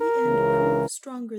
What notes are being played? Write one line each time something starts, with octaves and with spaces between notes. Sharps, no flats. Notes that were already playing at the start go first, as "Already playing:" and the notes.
Already playing: A#4
C#2 C#3 E3